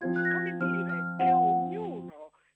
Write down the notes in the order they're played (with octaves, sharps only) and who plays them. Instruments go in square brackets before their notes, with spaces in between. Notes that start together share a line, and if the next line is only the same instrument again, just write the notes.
[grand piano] F3 C4 F4 [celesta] G#6
[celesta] F#6
A#6
G#6
[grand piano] F3 C4 F4 [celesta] F6
[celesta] F6
[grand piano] F3 C4 F4 [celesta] F#5